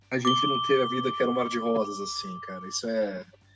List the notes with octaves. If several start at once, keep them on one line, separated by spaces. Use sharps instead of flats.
D6 G7